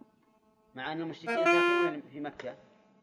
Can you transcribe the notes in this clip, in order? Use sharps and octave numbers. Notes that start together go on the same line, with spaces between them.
A#3
E4
F4